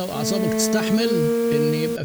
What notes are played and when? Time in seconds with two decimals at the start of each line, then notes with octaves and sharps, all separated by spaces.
0.13 A3
1.00 A#3